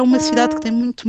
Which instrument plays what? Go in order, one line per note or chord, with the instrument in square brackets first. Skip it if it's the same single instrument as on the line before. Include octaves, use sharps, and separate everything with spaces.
[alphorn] D#4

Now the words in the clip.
uma cidade que tem muito